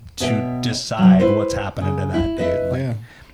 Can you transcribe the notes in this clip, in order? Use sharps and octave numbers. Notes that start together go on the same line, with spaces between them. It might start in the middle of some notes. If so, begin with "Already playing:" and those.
B2 C#5 E5 G5
C3 F#3
E4 B4 C5
C#3
E4
B4 D#5 E5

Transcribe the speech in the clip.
to decide what's happening to that dude. Like, Yeah.